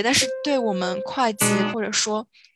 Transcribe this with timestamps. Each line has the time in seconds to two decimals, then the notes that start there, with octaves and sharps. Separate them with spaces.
0.21 C5
1.41 B2 G#3 D4 D#4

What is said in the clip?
但是对我们会计或者说，